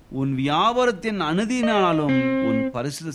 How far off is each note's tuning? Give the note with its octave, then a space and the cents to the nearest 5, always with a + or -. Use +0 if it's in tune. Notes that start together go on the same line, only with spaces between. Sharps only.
D#5 -5
C4 +25